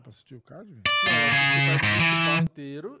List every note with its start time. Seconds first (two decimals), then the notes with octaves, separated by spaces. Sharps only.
0.86 D5
1.06 A#3 F4
1.32 C#3 G#4
1.83 G#2
2.00 E3